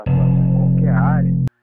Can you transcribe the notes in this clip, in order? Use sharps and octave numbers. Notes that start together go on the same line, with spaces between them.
F1